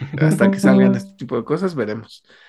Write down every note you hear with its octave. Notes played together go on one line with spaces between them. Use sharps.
D#3
G3
G3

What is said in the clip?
hasta que salgan este tipo de cosas, veremos.